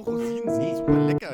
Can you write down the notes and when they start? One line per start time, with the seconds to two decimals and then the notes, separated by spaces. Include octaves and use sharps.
0.07 A#3
0.47 E4
0.88 D3